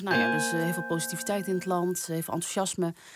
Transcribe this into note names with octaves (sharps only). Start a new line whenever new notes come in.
A#3 C5 G#5 G6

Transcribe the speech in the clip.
Nou ja, dus heel veel positiviteit in het land, heel veel enthousiasme.